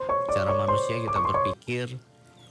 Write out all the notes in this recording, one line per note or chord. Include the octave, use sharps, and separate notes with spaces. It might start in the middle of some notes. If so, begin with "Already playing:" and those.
Already playing: C5 C6
C#5 C#6
D5 D6
C#5 C#6
C5 C6
D6
C#6
C6
C#5 C#6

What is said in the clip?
secara manusia kita berpikir